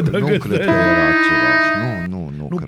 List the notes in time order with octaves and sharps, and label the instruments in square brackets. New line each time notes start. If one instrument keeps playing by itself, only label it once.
[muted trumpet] D#4 [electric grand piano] E4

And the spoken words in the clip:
Dacă nu cred stai- că era același. Nu, nu, nu Nu cred.